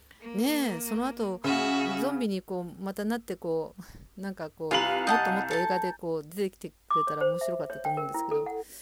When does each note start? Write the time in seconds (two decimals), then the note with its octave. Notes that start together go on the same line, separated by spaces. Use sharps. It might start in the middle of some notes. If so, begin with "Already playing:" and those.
0.21 A#3
1.44 C#3 F#4 E5
4.71 C2 F4 B4 F5 G#5 A#5 F#7
5.07 D#5 F#5 A5 G6 A6
5.51 A4 A5
6.91 D6
7.07 C#5
7.21 C5
7.41 E5
7.70 C#5
7.85 G5
7.97 A#4
8.14 E4
8.31 A4
8.46 F#5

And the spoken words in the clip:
ねえその後ゾンビにこうまたなってこうなんかこうもっともっと映画でこう出てきてくれたら面白かったと思うんですけど